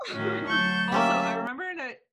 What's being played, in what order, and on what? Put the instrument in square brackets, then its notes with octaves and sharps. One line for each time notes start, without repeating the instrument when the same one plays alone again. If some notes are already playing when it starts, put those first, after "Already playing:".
[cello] A2 D#3 [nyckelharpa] C#4 F#4
[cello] D2 F#3 [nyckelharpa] A5 [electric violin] C#6 G6
[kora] A#3 C#4 G4 [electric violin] E5 B6